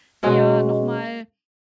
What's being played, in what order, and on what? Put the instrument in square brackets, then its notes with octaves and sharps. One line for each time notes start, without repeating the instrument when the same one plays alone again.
[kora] B2 G#3 C#4 F#4